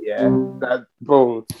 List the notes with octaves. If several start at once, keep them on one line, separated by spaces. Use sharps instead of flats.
C3 G3